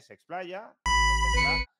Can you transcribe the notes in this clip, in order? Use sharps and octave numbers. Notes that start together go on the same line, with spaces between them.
A1 B5
G#1 B4 C#7